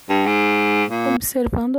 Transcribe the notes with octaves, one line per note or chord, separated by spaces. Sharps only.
G2
G#2
A#2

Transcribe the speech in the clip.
Observando